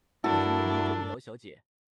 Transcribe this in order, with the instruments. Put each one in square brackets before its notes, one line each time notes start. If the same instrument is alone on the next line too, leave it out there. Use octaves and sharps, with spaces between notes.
[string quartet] G2 D4 A#4 [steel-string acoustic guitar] E4 F#4 [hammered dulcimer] A4